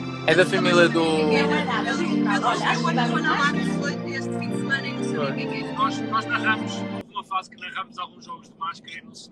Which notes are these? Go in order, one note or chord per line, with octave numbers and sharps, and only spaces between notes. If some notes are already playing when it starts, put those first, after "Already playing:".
Already playing: E2 C3 F3 C4 D6 E6
D3 G3 A#3 D4
D6
G2 F3 A#3 D4 C6
D3 G3 A#3 D4
E2 E3 A#3 C6
E6
F2 E3 G3 A#3 D4 D6
A#2 F3 A#3
C3 G3 A#3 D4 D6
E2 D3 A3 C4 A#5
A5
A#2 A3 D4 G5
A#5
A2 G3 A#3 D4 C6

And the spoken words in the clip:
É da família do. É nada, não digas nada. Olha, acho que Pedro grava foi de na máscara. Marcos este fim de semana e não sabia quem era. Nós, nós narramos, houve uma fase que narramos alguns jogos de máscara e não se